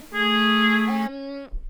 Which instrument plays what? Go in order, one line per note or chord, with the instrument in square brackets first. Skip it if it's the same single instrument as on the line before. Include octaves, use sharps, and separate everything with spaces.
[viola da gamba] A3 [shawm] G#4